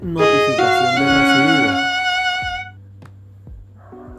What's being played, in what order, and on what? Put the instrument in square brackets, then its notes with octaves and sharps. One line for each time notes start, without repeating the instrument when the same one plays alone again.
[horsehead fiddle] G#4 [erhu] D#5
[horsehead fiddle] F#4 [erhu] F5
[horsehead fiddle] C#4 [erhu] F#5
[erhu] F#5